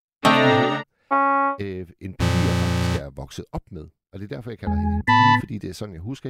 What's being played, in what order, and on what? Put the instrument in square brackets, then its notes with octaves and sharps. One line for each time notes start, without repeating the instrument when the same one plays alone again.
[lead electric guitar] C3 [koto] A3 [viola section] D4 A4 A#5 [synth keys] D#5 G5
[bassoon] C#4
[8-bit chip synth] F2 A#2 F3
[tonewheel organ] E2 G#3 G#5
[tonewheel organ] A2 B3 [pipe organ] A5 B5